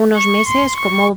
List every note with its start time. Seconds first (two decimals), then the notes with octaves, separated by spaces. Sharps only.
0.16 C#6
0.46 C6
0.77 C#6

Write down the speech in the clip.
unos meses, cómo